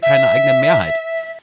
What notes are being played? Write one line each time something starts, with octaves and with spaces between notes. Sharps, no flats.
E5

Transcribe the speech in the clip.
keine eigene Mehrheit.